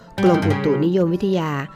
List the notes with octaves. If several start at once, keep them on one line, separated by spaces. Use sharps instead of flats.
G3
E3
D#3
G2
C#3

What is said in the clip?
กรมอุตุนิยมวิทยา